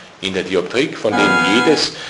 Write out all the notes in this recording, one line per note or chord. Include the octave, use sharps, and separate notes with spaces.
B3 F5 G#5